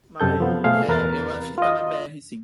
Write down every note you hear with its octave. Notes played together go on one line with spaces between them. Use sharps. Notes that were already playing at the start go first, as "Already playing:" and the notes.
F#2 C3 A4 G6
F3 B3
B2 A3 G#4 C5 F5
E2 A#4 B4 A#5 A6
F4 D#5